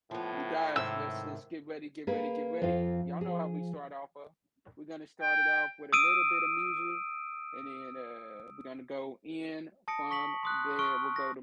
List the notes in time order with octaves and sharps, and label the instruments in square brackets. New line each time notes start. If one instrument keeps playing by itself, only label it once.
[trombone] A2 [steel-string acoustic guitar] F3 B3
[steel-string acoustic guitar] G#2 C3 D#3 [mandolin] E6
[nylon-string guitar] A#3 G#4 B4
[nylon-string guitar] F2 F4 [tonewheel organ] F3
[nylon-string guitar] G#4
[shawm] G5
[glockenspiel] D#6 E6 D7 D#7
A5 D#6 A#6 C#7 D7
C#6 B6 F#7
C6 D#6 F#6
C#6 F6 D7
A#6